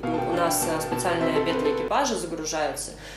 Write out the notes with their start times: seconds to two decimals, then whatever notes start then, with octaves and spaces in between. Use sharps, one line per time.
0.03 B2 F5
0.14 A5
0.18 G5
0.33 D4 F5
0.47 G5
0.62 B2 A5
0.91 B2 A5
1.20 C4 E5
1.36 A4
1.50 C4 B4
1.65 A4